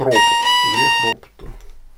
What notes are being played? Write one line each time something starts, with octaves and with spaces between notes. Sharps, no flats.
A#5
B5
A#5